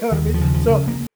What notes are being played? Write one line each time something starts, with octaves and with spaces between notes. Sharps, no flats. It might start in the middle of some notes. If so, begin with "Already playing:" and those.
D#2 D#3
F3
C#3
F3
C#3
A#3